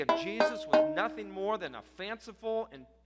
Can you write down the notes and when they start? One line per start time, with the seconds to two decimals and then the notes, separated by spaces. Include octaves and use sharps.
0.09 E4
0.40 D#4
0.73 D#4